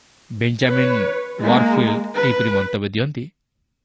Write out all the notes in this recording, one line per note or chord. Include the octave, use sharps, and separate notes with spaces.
B4 C#5
G#3 A#3
B4